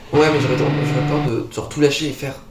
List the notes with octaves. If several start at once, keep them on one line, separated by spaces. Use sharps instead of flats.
D3 A#4